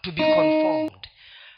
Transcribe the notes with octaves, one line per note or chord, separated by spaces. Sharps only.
D#4